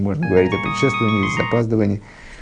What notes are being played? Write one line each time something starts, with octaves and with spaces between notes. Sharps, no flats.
A#2 G3 A#3 G#5
A#5
C#6
D#6
C#6
D#6
C#6
C6
A#5